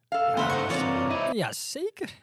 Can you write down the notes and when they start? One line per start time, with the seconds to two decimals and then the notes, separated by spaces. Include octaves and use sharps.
0.12 A4 F5
0.37 A#2 C#3 E3 A3 C5 E5 F#5
0.50 G2 D#4 C5 F#5 C#6
0.70 C3 E3 F4 C#5 D5 A#5
1.10 C4 D#4 E4